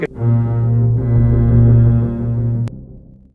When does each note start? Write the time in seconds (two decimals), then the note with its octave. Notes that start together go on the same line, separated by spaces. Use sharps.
0.15 A#2
0.97 A#2